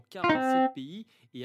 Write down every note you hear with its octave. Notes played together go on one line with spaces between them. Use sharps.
F4
D#4
C4